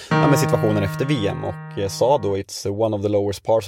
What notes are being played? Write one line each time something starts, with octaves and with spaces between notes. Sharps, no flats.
D#3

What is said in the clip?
ja, men situationen efter VM och eh, sa då it's one of the lowest parts